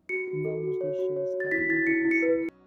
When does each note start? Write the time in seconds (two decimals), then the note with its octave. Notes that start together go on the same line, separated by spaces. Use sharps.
0.09 F#4 C#7
0.28 F#4
0.45 A4
0.63 F#4
0.81 C#5
0.99 F#4
1.16 C#5
1.34 F#4
1.40 A6
1.51 E4 B6
1.69 E4 A6
1.87 E4 C#7
2.05 E4
2.11 C#7
2.22 B4